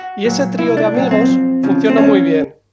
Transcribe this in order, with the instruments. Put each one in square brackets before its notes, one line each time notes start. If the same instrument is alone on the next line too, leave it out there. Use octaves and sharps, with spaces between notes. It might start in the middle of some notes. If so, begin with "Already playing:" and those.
Already playing: [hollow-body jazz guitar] F#4
A#2 F#3
C2 E4
D4
A#2 F#3
C4
F2
C#3 F3
C4
F2 C#4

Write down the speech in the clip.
Y ese trío de amigos funciona muy bien.